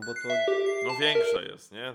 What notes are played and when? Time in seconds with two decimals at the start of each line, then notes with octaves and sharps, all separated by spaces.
0.02 F#6
0.16 C7
0.30 E5
0.48 G4
0.66 C7
0.89 A5
1.02 E5
1.15 A#4